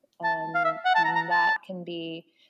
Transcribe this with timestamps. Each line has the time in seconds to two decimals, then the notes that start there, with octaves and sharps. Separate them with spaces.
0.24 A5
0.55 F5
0.64 E5
0.85 F#5
0.95 A5
1.05 A#5
1.15 A#5
1.31 A5